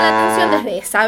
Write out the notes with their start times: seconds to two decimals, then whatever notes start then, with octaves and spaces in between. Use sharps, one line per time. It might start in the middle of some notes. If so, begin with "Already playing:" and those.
Already playing: A2
0.47 G#2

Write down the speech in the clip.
la atención desde esa